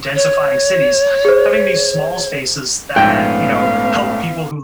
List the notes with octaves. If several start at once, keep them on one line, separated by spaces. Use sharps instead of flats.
C#5
G#4 C5
A#1 G#2 A3 B3 C#4 F5 G5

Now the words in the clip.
densifying cities. Having these small spaces that, you know, help people who